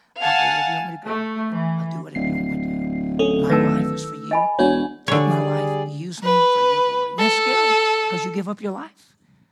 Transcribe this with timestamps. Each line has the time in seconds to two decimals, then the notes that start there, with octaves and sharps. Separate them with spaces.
0.20 F5 F#5 G#5 A5
1.04 A3
1.52 E3
2.15 D1 C7
3.19 C#4 A4
3.50 D#3 A3 B4 A5 E6
4.31 D#5 G#5 B5
4.59 E1 D4 F#4 C#5 G#5
5.08 D3 G3 G#4 C#5 D5
6.23 B4
7.19 A4